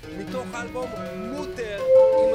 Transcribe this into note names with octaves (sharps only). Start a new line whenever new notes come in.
D#3
F#3
D#4
E4
F#3
F#4
E2
C5
A4
D#4